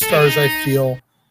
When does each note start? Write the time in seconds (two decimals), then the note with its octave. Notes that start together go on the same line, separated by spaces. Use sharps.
0.03 A4
0.11 G#3
0.18 G#4
0.26 D#4